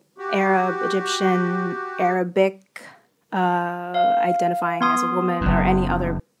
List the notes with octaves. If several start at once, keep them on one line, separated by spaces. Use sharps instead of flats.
F#4 G4
F5
B3 C6 D#6
F#1 F#2